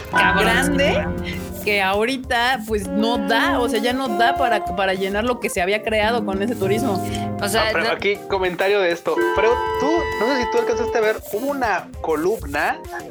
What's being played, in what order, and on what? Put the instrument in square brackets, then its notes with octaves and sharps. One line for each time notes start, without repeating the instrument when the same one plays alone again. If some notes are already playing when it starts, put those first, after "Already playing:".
[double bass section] F#1 D#2 F3 [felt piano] B5 F#6 G6
[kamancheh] C#4
F4
[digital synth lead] G#2
[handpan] B2 G4 F5 [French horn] F4
[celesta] F4 G6 [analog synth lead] A4 [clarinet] B5